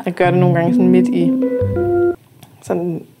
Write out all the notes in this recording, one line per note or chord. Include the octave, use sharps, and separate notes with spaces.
C#3
B3
C4
B4
G2
F4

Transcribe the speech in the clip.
Jeg gør det nogle gange sådan midt i, sådan,